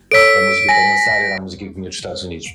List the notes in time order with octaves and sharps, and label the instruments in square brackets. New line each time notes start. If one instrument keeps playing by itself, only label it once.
[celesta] A4 C#5 E6 [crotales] B6 D7
[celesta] G#5 [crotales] A#6 D7